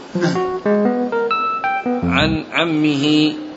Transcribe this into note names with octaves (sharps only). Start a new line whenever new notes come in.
F3
F#4
G#3
B3
A#4
E6
G5
B3
F2
C2